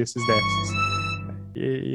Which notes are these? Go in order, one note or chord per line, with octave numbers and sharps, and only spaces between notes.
G1 G2 E3 C#6
E6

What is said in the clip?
esses déficits. E,